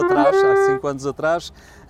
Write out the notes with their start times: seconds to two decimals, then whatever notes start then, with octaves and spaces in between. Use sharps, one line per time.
0.01 F4
0.09 F#4
0.16 D4
0.24 C#5
0.32 G4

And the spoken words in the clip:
atrás, há cinco anos atrás.